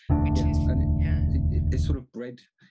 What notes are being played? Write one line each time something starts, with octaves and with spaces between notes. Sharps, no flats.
E1 D2 D4